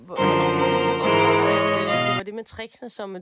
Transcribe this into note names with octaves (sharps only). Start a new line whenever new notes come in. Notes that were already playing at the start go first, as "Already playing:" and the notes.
F#2 D3 F3 A#4 C5
A#4 C5
G#2 E3 G#3 A#4 C5
C#5 D#5
B2 D#5 F5